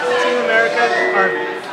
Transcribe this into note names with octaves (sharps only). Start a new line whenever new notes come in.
B4 F#6
D5
D5
D5
A#4 G#6
A#6
F#4 B6
A#4 A#6
D#4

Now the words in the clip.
Team America, or